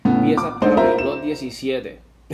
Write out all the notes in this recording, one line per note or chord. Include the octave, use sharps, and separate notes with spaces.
A2 C#3 B3
D6
G#3 A3 D4 D#4 C5 D#5
F4 A#4 C5 E5 A#5
E7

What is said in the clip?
piezas para mi Glock 17.